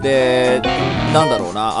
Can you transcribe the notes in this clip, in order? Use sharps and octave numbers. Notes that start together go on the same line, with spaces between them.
E4
A3 F5 G#5
C4 F#4 B4 F5
F2 C3 C#4 E4 F4 G4
A#2 D#3 D4 D#4 F#5
A#4 D#5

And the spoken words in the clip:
でなんだろうな。